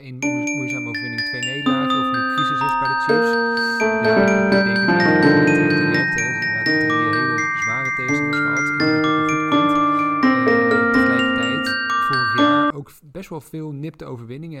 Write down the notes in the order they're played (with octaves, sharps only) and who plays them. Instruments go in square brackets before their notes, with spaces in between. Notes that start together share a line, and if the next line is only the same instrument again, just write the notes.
[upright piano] D4 [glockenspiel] D7
[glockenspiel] D7
D7
A6
A6
F7
[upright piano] C4 [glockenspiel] D#6
[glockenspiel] D#6
G6
D#6
A#5
G6
[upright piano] A#3 [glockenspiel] G6
[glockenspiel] G6
G6
[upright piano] A3 [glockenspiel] D7
[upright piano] A3 [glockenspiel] G6
[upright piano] G3
[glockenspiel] D7
[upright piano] G3 [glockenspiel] G6
[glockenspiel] G6
[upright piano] F3
[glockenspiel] A#6
[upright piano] D#3
[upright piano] D3 [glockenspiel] G6
[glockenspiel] D#7
G6
A#6
D7
A#6
[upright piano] D#3 [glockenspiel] A#6
[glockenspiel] D6
G6
C7
C7
C7
[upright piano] D3 [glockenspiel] C7
[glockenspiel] F6
C7
[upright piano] D#3 [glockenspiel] A6
[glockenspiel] D6
D7
[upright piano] D4 [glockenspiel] D6
[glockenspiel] D6
D7
[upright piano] C4 [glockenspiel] A#6
[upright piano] A#3 [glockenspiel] A#6
[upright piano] A#3 [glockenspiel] F6
[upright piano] C4 [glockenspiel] A#6
[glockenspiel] F7
F7
G6
D6
G6
[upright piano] D4 [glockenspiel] D6